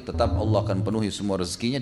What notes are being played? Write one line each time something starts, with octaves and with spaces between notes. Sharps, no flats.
E2
F#2
G2
A2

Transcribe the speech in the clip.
Tetap Allah akan penuhi semua rezekinya.